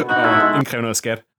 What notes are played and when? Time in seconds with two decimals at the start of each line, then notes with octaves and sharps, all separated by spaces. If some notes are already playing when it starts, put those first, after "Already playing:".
Already playing: B2
0.09 D#4 F#4
0.24 E4 A4
0.40 G#3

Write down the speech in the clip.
at indkræve noget skat.